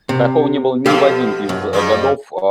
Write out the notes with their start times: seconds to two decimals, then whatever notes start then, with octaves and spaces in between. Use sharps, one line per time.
0.09 C3
0.86 B2 F3 G4 A4 F5
1.49 F#2
1.73 F2 G3 G#3